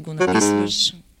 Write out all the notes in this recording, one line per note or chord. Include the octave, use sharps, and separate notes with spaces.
F#3
F#2
A2
G#2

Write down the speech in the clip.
го написваш.